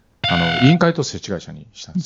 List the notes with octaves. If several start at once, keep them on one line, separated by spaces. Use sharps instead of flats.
F5 F#5